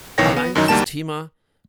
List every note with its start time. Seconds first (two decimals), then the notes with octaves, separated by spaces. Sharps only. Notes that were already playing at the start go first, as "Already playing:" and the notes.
0.18 B1 D#3 E3 C#5 G5 A#6
0.36 B3
0.55 F#2 D#3 F#3 D#4
0.68 D2 D#3 G3 A#3 A5 E7